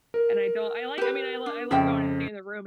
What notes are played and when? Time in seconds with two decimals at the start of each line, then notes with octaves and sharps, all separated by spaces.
0.14 A#4
0.98 G4 B4
1.46 D4
1.71 F2 C#3 F4 E5 G5